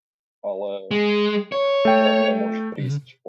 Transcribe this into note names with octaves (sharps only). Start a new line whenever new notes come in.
G#3
C#5
A3 G5